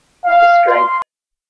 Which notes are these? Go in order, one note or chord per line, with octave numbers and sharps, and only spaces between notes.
F5
C6